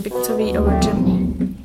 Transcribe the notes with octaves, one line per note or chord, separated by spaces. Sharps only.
B2 B3
B2
A3 D4 G4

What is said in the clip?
victory over Germany.